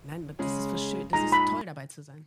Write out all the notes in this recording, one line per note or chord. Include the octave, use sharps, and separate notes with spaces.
C#3 G#3 C#4 G#4
A#2 G#3 D#4 G#4 A#5
B5